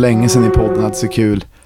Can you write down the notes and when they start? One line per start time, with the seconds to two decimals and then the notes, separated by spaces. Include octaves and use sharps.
0.12 F#3
0.26 F#4
0.39 F3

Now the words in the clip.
länge sedan i podden, att det är så kul